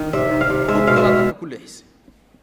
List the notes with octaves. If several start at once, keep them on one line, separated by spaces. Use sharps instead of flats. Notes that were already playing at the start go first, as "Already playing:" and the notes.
Already playing: D#3
C3 E5
D#3
F5
C3
G#3 E5
B2 F5
E5
B2